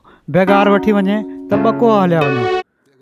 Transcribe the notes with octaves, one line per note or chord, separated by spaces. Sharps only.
C#4 D#4 F#4
C#3 A3 F4
F#4 A4 C#5 D5 F#5